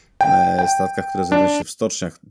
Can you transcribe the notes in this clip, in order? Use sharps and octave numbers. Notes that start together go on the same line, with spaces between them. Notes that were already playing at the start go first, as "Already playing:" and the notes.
G5
G5
D4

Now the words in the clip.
e, statkach, które znajdują się w stoczniach.